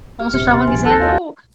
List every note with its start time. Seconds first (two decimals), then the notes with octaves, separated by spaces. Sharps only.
0.20 G4 F6
0.34 D#1 C3 D4 C#7
0.53 C3 C6 A6
0.68 A#1 G#5
0.86 D#2 A4 F#6 G6 A#6
1.00 F4 C#5 D#5 A#6